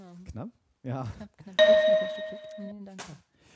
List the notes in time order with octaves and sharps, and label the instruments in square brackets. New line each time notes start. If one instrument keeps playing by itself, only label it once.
[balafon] D#5